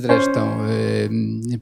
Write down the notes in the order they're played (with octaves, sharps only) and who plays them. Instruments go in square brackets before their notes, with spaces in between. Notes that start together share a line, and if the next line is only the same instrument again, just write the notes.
[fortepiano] C#4 C5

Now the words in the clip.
zresztą y,